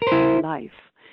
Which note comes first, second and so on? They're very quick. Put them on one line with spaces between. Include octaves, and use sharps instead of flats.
A#4 C5 E4